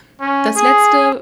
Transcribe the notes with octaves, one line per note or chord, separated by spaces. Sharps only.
C#4
G#4